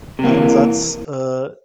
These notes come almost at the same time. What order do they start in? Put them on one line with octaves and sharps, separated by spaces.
C3 A#3 E3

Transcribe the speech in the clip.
ein äh,